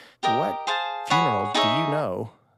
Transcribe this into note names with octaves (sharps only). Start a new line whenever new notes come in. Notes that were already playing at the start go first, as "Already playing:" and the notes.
G4 A#4 D#5 G5
G#4 C5 F5 A5
G#4 C#5 F#5 B5
D#4 G#4 C#5 E5